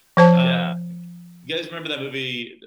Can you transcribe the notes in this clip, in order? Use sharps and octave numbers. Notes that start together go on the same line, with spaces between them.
F3 C5 A5